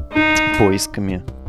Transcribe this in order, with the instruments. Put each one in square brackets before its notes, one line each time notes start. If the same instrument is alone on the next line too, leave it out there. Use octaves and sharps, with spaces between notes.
[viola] D#4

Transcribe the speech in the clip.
поисками